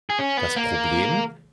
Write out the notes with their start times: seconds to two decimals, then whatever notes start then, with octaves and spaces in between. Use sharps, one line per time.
0.10 G#4
0.19 C#4
0.37 B3
0.56 A#3